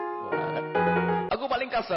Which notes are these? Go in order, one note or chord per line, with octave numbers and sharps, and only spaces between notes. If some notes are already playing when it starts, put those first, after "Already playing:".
Already playing: F4 G#4
D#3 F#4 A#4
F2 G#4 B4
B4
F#4 A#4
G#4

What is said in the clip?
Wah, kan? Aku paling kasar.